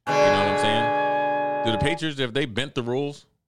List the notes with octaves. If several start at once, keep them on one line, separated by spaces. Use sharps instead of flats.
B2 D3 G#3 G#5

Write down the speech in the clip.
You know what I'm saying? Do the Patriots, if they bent the rules,